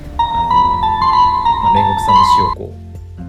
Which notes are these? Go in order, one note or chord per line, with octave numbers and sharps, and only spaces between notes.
A#5
B5
A5
C6
B5
A#5
A5
B5
C6
B5